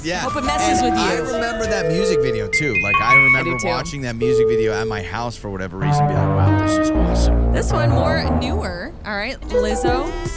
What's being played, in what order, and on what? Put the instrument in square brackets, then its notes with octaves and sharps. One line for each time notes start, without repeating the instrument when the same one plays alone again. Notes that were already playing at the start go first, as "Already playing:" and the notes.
[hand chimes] A3
D6
F#5
E4
F4
G6
A#4
E5
A6
A4
B4
A4
[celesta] C7
D#7
C#6
C#7
A4
[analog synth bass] D3
G2
D#4
A#1
A#2
E2
D#2
[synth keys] B4
G5
F4